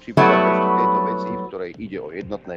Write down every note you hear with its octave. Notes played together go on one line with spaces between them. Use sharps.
F#3 G3 A3 B3 E4 F#4